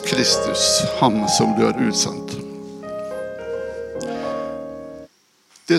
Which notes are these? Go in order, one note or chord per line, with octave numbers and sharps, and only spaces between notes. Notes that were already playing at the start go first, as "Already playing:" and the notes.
Already playing: F3 G#3 D#4 G#4 C5 C#5
C5
A#4
D#5
C#5
C5
D#5
G#5
G5
F5
G5
F3 G#3 C#4
D#5
C5
A#4
C5
A#4
A#4
D#3 A#3 C#4 C5
F5
D#5
C#5